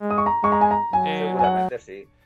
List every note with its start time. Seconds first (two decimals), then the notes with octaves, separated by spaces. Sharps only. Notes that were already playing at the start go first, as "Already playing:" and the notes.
Already playing: G#3
0.10 D#6
0.18 C#6
0.26 A#5
0.43 G#3 C#6
0.52 A#5
0.61 G#5
0.71 A#5
0.93 F#3 G#5
1.39 G#5
1.44 F#5